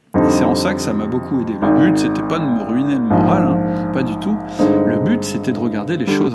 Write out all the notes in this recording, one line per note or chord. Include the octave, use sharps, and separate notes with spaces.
F2 D3 G3 C4 D#4
G#1 G#2 D#3
A#1 G#2 F3
G2 D3 G#3 C4 D#4
D3 G3